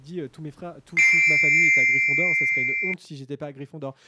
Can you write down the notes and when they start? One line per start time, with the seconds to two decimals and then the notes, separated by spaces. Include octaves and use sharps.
0.97 C7 D7